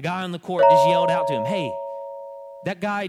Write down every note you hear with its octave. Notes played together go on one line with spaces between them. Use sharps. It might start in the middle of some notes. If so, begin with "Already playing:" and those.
C#5 E5 A#5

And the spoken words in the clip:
guy on the court just yelled out to him, Hey, that guy